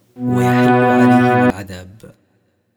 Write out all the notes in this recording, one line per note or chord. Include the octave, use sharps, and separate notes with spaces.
B2 B3